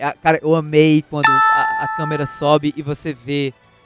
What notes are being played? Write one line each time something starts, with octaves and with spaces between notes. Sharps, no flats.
A5 E6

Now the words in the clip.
Ah, cara, eu amei quando a, a câmera sobe e você vê